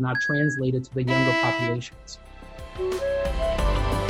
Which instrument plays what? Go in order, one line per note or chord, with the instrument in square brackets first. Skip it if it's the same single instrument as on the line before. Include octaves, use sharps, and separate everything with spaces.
[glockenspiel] G#6
[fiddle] E4
[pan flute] F#4
C#5
E5